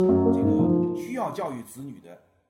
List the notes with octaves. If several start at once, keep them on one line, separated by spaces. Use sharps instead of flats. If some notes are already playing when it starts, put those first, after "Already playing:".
Already playing: F#3
F#2
A#3
G#2
F3